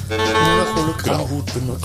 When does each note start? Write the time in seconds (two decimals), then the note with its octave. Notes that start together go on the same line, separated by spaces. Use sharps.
0.10 A2
0.18 A3
0.26 A2
0.34 A3